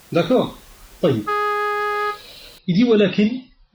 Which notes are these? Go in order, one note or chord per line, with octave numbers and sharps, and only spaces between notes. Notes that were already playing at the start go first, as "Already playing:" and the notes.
G#4